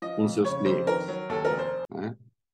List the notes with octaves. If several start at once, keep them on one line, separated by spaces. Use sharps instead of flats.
F3 D#5
F2
C#3 C#5
F2 C5
D#3 A#4
F#3
D#2 A4
A#4
F1
C5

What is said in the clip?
com seus clientes. Né?